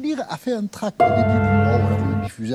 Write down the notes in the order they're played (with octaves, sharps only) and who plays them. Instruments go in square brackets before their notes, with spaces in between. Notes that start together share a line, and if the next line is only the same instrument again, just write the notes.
[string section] C#2 G2 A3 [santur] F5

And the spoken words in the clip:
dire, a fait un track au début du mois où elle a voulu le diffuser,